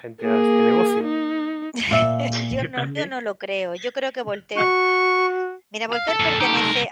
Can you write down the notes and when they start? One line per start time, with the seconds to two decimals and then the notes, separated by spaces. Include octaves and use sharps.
0.22 A#3 G#4
1.04 D#4
1.91 A#2 E5
4.57 F#4 C#6
5.93 F5
6.08 A4
6.20 F2 A#2
6.41 A3 D#4 G4
6.57 C2 A#4